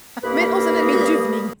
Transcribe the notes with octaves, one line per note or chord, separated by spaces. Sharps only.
C2 G2 A#3 B4 B5 D#6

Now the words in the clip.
Men och sen är Min duvning.